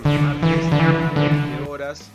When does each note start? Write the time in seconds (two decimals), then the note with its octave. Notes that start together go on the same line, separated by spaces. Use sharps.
0.05 D3
0.43 E3
0.72 D3
0.79 E3
1.16 D3